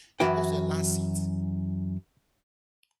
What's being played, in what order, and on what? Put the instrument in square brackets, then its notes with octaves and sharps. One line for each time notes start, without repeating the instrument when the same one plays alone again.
[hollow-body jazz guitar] F#2 E3 F#4 B4 G5